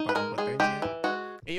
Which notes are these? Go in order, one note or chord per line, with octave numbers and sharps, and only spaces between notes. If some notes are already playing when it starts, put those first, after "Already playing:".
Already playing: D#4
B4
G#3 A#4
G#3 G#4
G#3 G4
E3
G#3 F#4